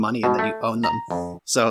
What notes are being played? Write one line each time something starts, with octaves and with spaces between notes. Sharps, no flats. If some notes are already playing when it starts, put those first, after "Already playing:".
B2
A3
A#5
F2